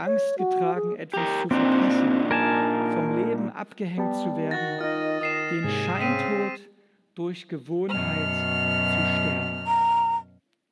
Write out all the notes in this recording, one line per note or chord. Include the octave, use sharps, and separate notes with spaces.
C#5
F#4
G#4
G4 A#4
A#2 C4 D4 D#4
A#4 G#5 A5
G3 B3 G4 A5
D#3 F#4 A6 A#6
D#4 F4 D#5 F6
D#3 D#6 C7 E7
D#2 G#2 C3 G#4
C#3 C4 B6 D#7
F#2 B2 F6
A#5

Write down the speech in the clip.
Angst getragen, etwas zu verpassen, vom Leben abgehängt zu werden, den Scheintod durch Gewohnheit zu sterben.